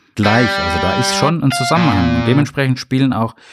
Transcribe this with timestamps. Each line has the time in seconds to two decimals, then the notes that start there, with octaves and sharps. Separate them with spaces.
0.24 G3
1.52 F5
1.76 A#2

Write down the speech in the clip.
gleich. Also da ist schon ein Zusammenhang und dementsprechend spielen auch